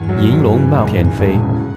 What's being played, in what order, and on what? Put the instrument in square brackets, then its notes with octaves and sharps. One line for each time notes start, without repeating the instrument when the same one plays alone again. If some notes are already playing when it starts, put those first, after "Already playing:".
Already playing: [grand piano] E2 [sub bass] G2
[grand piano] F#3
F#1
E3
[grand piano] C#2 [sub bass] F#2
[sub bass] G2
[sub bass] F#2 [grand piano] E3
[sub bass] F#2
[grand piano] E1 [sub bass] G2
[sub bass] A2
[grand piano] C#3
[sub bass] A2